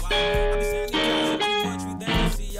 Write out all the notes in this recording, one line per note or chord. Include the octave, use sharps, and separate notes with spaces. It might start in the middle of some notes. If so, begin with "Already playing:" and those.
G#4 D5 G#5
D#4 G4 A4 A#4 C#5 D#5
G#4 G#5
F#2
F2 E3 A3 C#4 G4 A#4